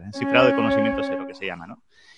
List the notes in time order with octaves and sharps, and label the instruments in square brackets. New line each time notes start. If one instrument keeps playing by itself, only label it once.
[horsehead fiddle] C#4 C#5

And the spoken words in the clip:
en Cifrado de conocimiento cero, que se llama, ¿no?